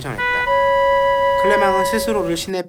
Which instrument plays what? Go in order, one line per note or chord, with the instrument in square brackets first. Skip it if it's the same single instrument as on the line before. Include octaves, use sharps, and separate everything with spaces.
[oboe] B4
[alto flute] C#5 [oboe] B5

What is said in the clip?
전했다. 클레망은 스스로를 신의